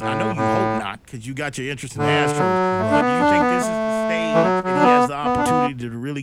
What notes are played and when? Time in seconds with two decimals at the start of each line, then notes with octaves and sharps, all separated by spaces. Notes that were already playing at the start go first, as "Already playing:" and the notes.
Already playing: A2
0.35 A2
1.98 D3
2.39 F#3
2.80 A3
2.91 D4
3.00 B3
3.20 D4
3.40 B3
3.61 A3
4.34 E3
4.43 F#3
4.63 F#3
4.76 D4
4.83 B3
5.24 B3
5.37 D4
5.45 B3